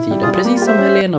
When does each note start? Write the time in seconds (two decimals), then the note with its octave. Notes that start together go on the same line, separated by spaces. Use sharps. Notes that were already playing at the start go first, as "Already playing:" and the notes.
Already playing: E4
0.11 G3
0.22 F4 G#4
0.28 G3
0.33 F4 G#4
0.45 A#3 G4
0.56 F4
0.62 G4 C5 E5
0.78 C#4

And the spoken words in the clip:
tiden. Precis som Helena